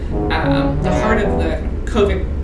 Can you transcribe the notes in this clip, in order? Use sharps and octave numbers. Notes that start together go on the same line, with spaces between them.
D#2 G#2
D3 C#4
B2 F#3
E2 G3 A3 B3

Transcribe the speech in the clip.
um, the heart of the COVID